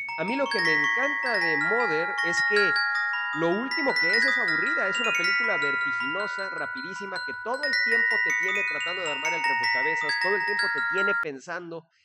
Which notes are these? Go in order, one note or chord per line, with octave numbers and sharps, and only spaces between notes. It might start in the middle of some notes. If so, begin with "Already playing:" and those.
Already playing: C#7
A#5
A#5
C#6
G#6
A#6
C#6 B6
C#6
C#6
A#5 G#6
A#6
G#5 B6
F6
G#5
F6
C#6 A#6
F6 A#6
F6 G#6
G#5 G#6
D#6 A#6
B5
D#6
B5
B5 B6
F#6
B6
F#6 A#6
G#6
D#6
F6 A#6
F6
B5
F7
F6 D#7
C#7
F6 B6
B5
F6
F6
B5
F#6
F#6
F#6
F#6
B5
F#6
F#6
F#6
A#6
F#6 B6
B5 A#6
B5 B6
D#6 C#7
C#7
D#6
D#7
F#6
F7
F#6
A#5 F7
A#5 C#7
A#5 A#6
A#5 B6
A#5
D#6
G#6
A#5 A#6
A#5
A#6
F6 G#6
F6
F6